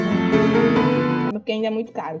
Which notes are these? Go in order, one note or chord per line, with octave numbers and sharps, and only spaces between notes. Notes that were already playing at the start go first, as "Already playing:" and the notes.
Already playing: F3 F#3 A3 A4
F2
C#3 A3 A4
E2 A#3 A#4
D3 B3 B4
F3